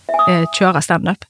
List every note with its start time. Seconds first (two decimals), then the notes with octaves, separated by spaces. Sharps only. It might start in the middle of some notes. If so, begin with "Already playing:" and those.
0.09 E5
0.14 G#5
0.19 D#6